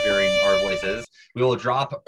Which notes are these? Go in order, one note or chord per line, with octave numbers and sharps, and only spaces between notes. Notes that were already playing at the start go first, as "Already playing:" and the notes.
Already playing: D5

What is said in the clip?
hearing our voices, we will drop